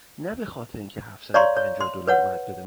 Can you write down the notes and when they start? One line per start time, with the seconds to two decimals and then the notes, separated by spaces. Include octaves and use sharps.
1.34 C#5 D5 F5 A#5 C6 C#6
1.57 C#5
1.81 C6
2.07 B4 C#5 F#5